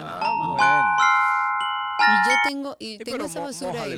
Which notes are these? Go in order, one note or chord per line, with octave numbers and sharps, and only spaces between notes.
A5 A#5
G#5 C6 F#6 D7
C6 E6 F6 C7
F#7
G#5 A#5 F6 A6 A#6
C#7 G7